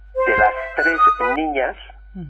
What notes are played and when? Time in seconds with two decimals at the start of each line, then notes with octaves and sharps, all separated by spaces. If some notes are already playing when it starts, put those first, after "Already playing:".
0.16 C5
0.55 E5
0.76 F#6
0.92 D#6
1.19 B4